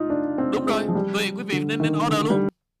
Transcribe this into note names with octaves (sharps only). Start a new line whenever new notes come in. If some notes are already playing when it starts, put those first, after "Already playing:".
Already playing: D#4 F4
D4
C4
G#3
F3
G3
D3
D#3
D3
G3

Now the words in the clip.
Đúng rồi, tùy quý vị nên đến order luôn.